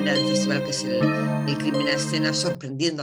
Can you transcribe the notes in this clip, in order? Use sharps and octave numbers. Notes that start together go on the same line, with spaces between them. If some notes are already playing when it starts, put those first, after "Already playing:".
Already playing: G3 D#4 C5
C5
D3 A3 D#4
C5